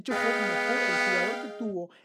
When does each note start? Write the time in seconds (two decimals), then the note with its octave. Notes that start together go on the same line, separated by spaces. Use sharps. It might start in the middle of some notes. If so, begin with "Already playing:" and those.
0.11 B3 G#4 D#5 F5 G5